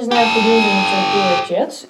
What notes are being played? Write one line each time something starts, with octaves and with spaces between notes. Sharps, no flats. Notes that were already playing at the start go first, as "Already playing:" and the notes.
G4 A4